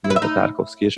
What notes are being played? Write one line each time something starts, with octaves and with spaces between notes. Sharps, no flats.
E4
B4
E5
D#4